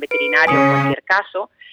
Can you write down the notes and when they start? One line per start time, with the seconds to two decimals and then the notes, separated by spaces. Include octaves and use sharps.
0.11 B4 D7
0.47 C#3 C#4 G#5 D#6 C#7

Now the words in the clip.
veterinario en cualquier caso,